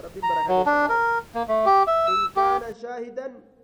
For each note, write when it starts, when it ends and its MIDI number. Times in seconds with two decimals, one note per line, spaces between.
0.23 0.46 82
0.48 0.62 54
0.66 0.86 62
0.89 1.18 70
1.35 1.43 58
1.48 1.65 57
1.66 1.83 67
1.87 2.06 76
2.06 2.26 88
2.36 2.57 67